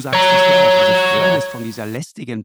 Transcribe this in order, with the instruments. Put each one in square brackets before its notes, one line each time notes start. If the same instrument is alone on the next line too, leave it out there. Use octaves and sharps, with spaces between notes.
[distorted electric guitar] C#5 A#5